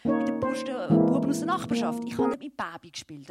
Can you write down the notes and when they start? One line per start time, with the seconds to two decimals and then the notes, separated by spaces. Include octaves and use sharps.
0.05 A#3 C#4 D#4 C#5
0.43 C5
0.90 E3 G#3 A#3 C4 E4
1.70 A#3
2.19 C4 G#4 A#4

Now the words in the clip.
mit den Burschen, äh, Buben aus der Nachbarschaft. Ich habe nicht mit Baby gespielt.